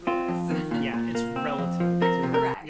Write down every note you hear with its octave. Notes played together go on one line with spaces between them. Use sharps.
C4 F4
F2
D#3
A#2
A#2
A#3
C4
F2
F3
C4 A#4
C3
A#4